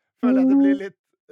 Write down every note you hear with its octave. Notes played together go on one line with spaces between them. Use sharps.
B3
C4
C#4